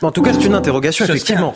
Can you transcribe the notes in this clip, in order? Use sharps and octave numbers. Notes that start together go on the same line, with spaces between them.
E2 B2 F#3 C4 D4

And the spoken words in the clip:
En tout cas, c'est une interrogation, effectivement.